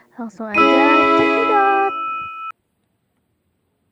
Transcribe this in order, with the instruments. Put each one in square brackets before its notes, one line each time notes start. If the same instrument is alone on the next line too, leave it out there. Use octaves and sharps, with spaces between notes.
[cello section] C#4 E4 G#4 [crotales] E6 D#7